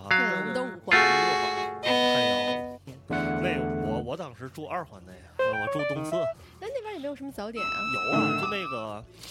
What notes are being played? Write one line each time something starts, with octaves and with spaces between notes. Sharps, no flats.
F#3 F5
A3 F4 F#4 G#4
B3 D#5
E2 D3 A3 F#5
C5
G5
C#5
D5
D#3
E5
E6
A2 D3 D#3
D6